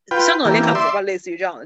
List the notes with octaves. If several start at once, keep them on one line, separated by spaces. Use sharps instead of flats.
F4 B4 G5
E3 A#3 G4
D5 E5 C6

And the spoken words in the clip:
香港的连卡佛吧，类似于这样的。